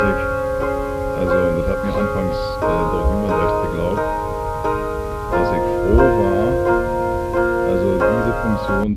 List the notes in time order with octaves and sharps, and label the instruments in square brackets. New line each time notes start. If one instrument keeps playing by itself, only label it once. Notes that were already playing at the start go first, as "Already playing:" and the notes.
Already playing: [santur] C#4 G#4 C5
C#4 G#4 C5
C#4 G#4 C5
C#4 G#4 C5
G#3 D#4 A#4
G#3 D#4 A#4
G#3 D#4 A#4
G#3 D#4 A#4
A#3 F4 C5
A#3 F4 C5
A#3 F4 C5
A#3 F4 C5
C#4 G#4 C5 D#5
C#4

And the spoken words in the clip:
ich, also, und das hat mir anfangs äh, dort niemand recht geglaubt, dass ich froh war, also diese Funktion